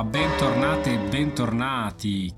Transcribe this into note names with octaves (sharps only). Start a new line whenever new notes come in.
G2 C#5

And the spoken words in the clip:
ma bentornate e bentornati.